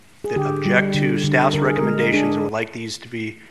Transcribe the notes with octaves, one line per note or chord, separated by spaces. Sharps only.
G#4
D3 G4
G3
D3
D3
D3 A#4
G#4
A#4
G#3
D4 G#4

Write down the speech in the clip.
that object to staff's recommendations and would like these to be,